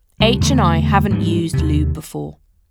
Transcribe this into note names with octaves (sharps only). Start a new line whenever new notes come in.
C2 G3
E2 D3 A3
G#2 F3 G3
D#2 C3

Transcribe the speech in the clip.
H and I haven't used lube before.